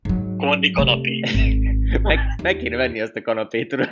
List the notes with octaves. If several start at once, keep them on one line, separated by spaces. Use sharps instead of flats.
G#2 F#3
C3 A3
G#1
D#2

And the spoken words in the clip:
Kondi kanapé. meg, meg kéne venni azt a kanapét,